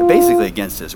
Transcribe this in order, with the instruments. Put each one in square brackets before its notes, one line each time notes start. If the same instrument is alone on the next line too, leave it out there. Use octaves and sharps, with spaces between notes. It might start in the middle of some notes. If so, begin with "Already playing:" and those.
Already playing: [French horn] F4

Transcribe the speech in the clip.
basically against his